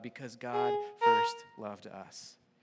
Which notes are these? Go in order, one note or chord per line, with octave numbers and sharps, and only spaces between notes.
G#4
A#4